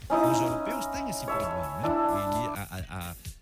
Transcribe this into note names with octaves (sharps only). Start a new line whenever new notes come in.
C#4 D#4 E4 D#5
C#5 E5 A5 C#6
D4 E4